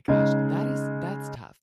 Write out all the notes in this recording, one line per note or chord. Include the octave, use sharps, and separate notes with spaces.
C#3 G#3 D#4